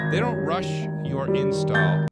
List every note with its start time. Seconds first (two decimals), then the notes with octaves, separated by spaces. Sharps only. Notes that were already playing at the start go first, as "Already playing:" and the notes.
Already playing: G#1 G#6 A#6
0.13 F#2
0.36 G3
0.59 D#3
0.82 G#1
1.05 F#2
1.28 G3
1.51 D#3
1.74 G#1 G6 A6